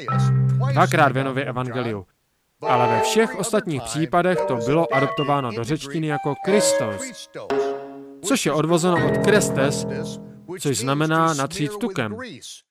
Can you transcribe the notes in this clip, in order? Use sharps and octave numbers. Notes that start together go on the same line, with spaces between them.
C3 G3
G4 A4 D#5 E5 G5 A5
A#4 D5 A#5
E5 C#6 B6
F7
G5
D#4 C#5 C6
C#3
E1 C#3 A#6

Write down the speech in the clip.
dvakrát v Janově evangeliu, ale ve všech ostatních případech to bylo adoptováno do řečtiny jako Kristos, což je odvozeno od krestes, což znamená natřít tukem.